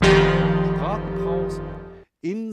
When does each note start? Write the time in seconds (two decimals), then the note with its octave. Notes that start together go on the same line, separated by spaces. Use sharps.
0.01 G1 F2 D#3 F3 G4